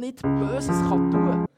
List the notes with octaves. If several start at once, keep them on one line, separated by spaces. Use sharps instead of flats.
C#2
C#3
F3
C#3
F3 G#3